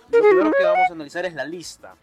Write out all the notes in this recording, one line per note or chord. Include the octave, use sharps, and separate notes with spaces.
A#4
G#4
F#4
D#4
C#5
D#5
F#5